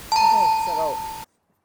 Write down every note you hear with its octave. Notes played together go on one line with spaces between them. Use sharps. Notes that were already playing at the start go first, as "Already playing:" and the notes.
A5 A#5